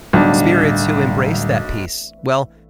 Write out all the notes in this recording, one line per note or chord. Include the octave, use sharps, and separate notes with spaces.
D1 B1 G3 D4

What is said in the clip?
Spirits who embrace that peace, well,